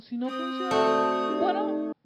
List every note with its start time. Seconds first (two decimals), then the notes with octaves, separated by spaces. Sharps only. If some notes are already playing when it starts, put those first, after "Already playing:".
0.24 C4 D#6
0.71 A3 F#4 D5
1.29 D#4 G4 D5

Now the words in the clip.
Si no funciona, bueno,